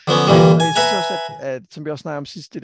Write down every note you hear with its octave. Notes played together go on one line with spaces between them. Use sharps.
D3 F3 B3 C#4
G2 A#2 D3 E3 G3
G#5
B4 E5 F#5 G#5 A#5